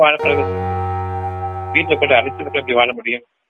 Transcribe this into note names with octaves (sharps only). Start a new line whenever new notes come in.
F#2 A#4 G5